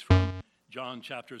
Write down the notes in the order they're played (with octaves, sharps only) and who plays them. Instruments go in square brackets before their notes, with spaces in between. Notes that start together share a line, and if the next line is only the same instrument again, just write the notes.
[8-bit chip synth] F#2